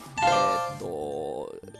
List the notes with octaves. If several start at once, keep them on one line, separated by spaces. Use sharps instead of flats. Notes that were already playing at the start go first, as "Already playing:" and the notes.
F4 C5 D5 A5